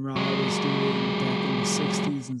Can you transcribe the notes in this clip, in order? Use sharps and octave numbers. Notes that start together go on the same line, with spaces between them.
F#3 G#3